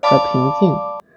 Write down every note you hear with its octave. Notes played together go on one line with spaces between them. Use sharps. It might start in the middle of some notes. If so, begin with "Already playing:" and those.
D5 F5 A5 B5 D6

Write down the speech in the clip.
和平静，